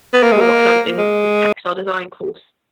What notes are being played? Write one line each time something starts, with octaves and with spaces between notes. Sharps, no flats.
B3
A#3
G#3
A#3
G#3